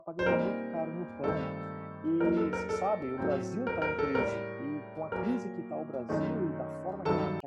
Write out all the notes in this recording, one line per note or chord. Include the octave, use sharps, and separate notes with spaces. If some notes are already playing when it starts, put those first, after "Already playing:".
C5
A#2 G3 C4 D#4 A#4
G2 D#3 A3 C4 A4
F#2 F#3 A#3 D#4 A#4
A4
A#4
A4
A2 F#3 C4
A#4
A#4
A4
A2 G3 D4 A#4
A#2 F#3 A#3 A#4
F#2 D#3 A3 D#4
G2 D#3 F#3 A4 A5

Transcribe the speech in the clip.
pagando muito caro no pão. E você sabe, o Brasil está em crise. E com a crise que está o Brasil e da forma que, a, que,